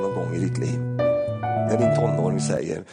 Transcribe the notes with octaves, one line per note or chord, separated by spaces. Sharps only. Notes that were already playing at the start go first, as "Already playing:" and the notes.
Already playing: B4
B2
B2
B3
D4 D5
A2
F#5
A2 E5
D5
D3 E5
A3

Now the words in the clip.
någon gång i ditt liv? När din tonåring säger,